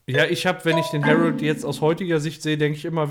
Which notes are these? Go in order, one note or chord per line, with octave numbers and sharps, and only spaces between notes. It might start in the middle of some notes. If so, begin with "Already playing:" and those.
B4
D#5 E5 B5
A3 B3 C#4 D4 A#4 C5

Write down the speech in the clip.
ja, ich habe, wenn ich den Harold jetzt aus heutiger Sicht sehe, denke ich immer,